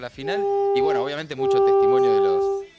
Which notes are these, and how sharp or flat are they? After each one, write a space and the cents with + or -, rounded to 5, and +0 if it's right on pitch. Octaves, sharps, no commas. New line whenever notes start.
G4 +30
G4 +5